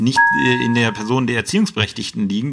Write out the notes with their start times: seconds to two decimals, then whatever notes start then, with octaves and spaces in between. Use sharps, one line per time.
0.16 A#5 G#6